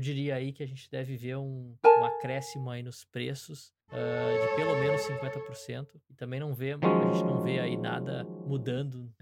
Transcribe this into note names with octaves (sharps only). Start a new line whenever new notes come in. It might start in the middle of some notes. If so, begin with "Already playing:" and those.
A4 A#4 G#5 A5
A4 C#5
D#3 F3 F#3 G#3 C#4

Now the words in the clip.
diria aí que a gente deve ver um, um acréscimo aí nos preços uh, de pelo menos 50%. E também não vê, a gente não vê aí nada mudando,